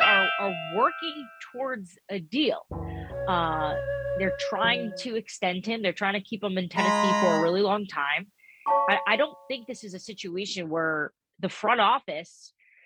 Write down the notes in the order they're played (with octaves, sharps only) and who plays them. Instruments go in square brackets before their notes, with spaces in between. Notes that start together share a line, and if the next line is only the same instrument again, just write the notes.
[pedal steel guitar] E5 F5 G5
[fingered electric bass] C#2 F#2 E3
[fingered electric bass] B1 [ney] C#5
[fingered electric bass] F3
[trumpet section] G#3 [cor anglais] F4 [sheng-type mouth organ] A#5 B5
[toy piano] C#5 F5 A5 C#6